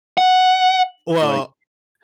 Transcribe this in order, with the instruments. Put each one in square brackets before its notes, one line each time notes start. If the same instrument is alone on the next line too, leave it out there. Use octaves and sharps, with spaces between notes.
[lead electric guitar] F#5